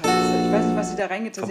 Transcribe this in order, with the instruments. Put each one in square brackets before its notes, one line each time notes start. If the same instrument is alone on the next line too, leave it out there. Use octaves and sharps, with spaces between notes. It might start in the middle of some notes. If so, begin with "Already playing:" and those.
[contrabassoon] A#1 [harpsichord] F#4 A4